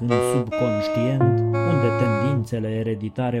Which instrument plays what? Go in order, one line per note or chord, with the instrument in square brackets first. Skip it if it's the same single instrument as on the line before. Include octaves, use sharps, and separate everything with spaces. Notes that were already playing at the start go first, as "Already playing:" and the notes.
[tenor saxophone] B2
D#4
[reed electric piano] A2 F4
[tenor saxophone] C#4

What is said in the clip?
în subconștient, unde tendințele ereditare,